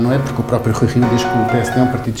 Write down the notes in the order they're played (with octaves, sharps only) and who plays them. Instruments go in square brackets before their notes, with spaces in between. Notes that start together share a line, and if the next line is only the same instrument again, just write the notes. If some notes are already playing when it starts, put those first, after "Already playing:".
Already playing: [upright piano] A#2
A#2 F#3 B3 F#4
[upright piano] A#2 F#3 B3 F#4 [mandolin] F#5
[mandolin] F#5
F5
G#5
F#5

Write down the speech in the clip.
não é, porque o próprio Rui Rio diz que o PSD é um partido de